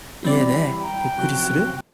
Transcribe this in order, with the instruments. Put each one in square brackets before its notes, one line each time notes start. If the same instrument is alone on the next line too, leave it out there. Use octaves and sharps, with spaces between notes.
[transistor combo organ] E3 G3 [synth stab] C4 D5 [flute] B5
[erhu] G5 [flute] A#5
[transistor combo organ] F#2 C3 F3 [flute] F#4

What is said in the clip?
家でゆっくりする。